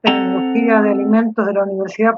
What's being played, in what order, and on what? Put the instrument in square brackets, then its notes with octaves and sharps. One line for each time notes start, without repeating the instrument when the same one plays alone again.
[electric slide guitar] C4 A4 F#5 A#5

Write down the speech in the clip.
Tecnología de Alimentos de la Universidad